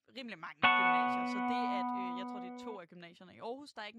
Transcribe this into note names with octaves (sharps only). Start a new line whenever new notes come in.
B3 C#5 F#5 A5 C#6